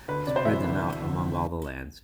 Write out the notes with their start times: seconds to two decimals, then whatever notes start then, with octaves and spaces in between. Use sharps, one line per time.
0.08 D2 B4
0.27 C3 D5
0.36 C5
0.45 E3 E5
0.64 D2
0.82 E3
1.01 G1
1.19 G1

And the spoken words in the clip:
spread them out among all the lands.